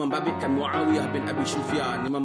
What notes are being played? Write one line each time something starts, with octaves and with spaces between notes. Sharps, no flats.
F3 F#4
F#2
F#2
F#2
D#3 F#4
G#2
G#2
D#3
F3 G4
C3 G#4
C2 G4
F3 F#4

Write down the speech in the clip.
membabitkan Muawiyah bin Abi Sufyan, yang